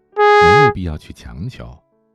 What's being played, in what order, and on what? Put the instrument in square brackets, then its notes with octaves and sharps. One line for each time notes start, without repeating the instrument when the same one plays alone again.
[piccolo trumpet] G#4